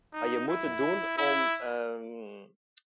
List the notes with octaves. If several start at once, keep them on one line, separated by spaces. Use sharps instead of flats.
D#4
E4
E4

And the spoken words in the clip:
Maar je moet het doen om, um,